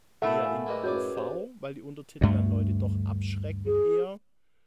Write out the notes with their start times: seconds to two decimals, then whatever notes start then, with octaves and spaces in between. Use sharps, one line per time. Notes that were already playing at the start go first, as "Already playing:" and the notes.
0.22 A2 A3 E4 A4 A#4 E5 F#5
0.41 F5 G#5
0.66 G3 G#3 A#3 A#4 B4 D#5
0.84 F#2 F#4 G#4 A#4 C#5 D5 G6
0.97 B4
1.15 G4 C5 C#5
2.21 D2 G2 A3
3.66 G#4